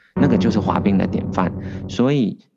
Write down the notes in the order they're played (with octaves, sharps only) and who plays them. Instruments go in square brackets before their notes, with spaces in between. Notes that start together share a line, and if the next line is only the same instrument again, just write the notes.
[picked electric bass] F1 G2 F#3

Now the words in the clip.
那个就是滑冰的典范。所以